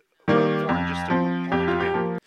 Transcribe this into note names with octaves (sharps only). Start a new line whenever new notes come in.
D#3 G3 A#3
F2
F3 C4
F2 G4
F4
G4
F3 A#3